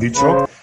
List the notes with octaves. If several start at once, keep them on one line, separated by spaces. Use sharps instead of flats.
C#3 B4
C5